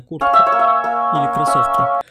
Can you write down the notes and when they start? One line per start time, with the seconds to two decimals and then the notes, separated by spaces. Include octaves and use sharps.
0.21 C#4 F5
0.33 E5
0.47 C#5
0.52 A#3
0.59 E5
0.84 A#3
1.15 A#3
1.47 C#4 E5
1.78 C#4